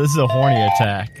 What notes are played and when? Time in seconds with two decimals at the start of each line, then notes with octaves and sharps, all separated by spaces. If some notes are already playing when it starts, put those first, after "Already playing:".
Already playing: C6
0.30 E5
0.42 F5
0.56 G5
0.68 A5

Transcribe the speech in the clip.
This is a horny attack.